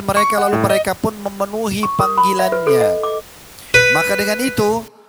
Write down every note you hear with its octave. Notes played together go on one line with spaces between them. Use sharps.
C#6
F#5
A2
D#5
C#6
A#4
B5
E5
B4
A4
D#5
D6
B4